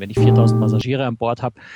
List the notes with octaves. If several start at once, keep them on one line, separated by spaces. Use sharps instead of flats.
A#2 A3 D#4 G4